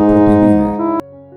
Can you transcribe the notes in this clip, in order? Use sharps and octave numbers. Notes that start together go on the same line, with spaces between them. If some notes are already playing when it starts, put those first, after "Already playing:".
Already playing: G#2 D#4
E4